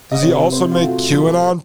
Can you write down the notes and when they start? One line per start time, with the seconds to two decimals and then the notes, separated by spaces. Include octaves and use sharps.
0.12 D#5
0.23 C3 C#5
0.52 C4 C5
0.72 F4
0.82 A3 F#4
1.12 F3 A4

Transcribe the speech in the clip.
Does he also make QAnon